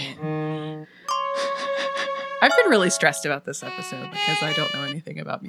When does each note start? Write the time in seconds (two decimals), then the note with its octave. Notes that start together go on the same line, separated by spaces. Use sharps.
0.18 D#3
1.09 C#5 C6 D6
2.50 E5 G#5 F6
3.62 F#4
4.13 G#4
4.49 D5